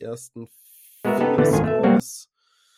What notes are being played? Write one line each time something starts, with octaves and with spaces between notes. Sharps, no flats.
G#3 B3 F#4 A#4 E5
B3 D#4 G4 A4
D3 E3 A3 B3
G#1 F2 A2 D#3 F4 G#5
A3 E5
F#3 G3 A#3 C4 F#4